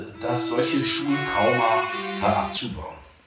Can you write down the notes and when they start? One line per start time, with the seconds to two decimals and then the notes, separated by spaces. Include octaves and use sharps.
0.15 E4
1.04 F4 F#4
1.91 G3 F4 G4 F5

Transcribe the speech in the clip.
dass solche Schultraumata abzubauen.